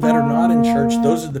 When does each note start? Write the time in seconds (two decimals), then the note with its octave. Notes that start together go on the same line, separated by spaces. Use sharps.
0.03 A#3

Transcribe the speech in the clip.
that are not in church, those are the